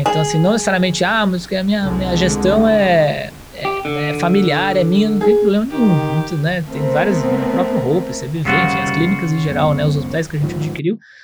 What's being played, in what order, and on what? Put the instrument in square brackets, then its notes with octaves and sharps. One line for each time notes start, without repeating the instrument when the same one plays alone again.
[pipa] G#4
[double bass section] C2 D3 G#3
[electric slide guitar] G4
D3
[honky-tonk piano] G#4
[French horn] D#3 [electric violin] G4
[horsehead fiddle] A3 A#4 [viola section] B3 C4
[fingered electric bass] F1 G3 A#3 [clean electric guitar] C#3 F4 F#4
[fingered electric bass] F#1 C#2 B3
G#1 G#2 F3